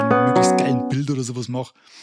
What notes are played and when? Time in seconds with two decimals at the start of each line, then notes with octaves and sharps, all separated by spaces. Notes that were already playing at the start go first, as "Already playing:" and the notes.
Already playing: C#4
0.11 B3
0.36 F#3